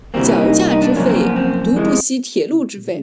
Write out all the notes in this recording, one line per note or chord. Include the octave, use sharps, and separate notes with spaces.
C3 E3 G3 A#3 C4
C#4
D#4
D#4
D4
F#2 C#3 F3 A#3 C#4
C4
B3
C4
C3 E3 G#3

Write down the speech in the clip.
脚架之费，独不惜铁路之费。